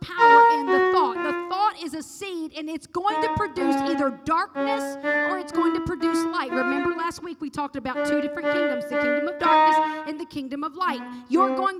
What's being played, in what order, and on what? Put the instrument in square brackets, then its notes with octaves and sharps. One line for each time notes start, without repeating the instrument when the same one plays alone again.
[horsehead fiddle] A#4
F#4
F4
D#4
C#4
C#4
D4
E4
E4
F4
D4
D4
D4
D#4
B3
C4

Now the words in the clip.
power in the thought. The thought is a seed, and it's going to produce either darkness or it's going to produce light. Remember last week we talked about two different kingdoms the kingdom of darkness and the kingdom of light. You're going